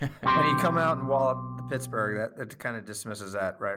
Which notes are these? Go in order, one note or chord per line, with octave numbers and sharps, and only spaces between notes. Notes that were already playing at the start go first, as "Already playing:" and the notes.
B1 C4 G4 C6